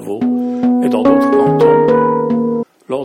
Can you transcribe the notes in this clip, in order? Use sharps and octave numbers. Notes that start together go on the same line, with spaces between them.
B3
B3
C#4 C#5
G#4
D#3
A#4
A#3 B4
A#3